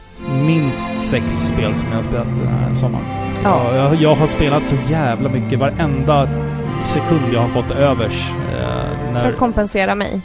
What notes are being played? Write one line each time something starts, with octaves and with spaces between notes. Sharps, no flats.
A2 F3 A3 C4 F4
G1 F2 E3 A#3 E4
D2 C3 F3
G2 E3 G3 C4 G4
A#2 G3 C4 E4 A4
A#1 A2 G3
D2 D3 G3 A#3
A2 F3 C4 G4
F2 C3 F3
G1 F2 D3